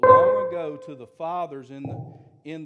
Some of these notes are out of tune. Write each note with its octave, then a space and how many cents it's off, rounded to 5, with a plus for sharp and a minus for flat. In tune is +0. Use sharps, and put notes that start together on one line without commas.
C5 -25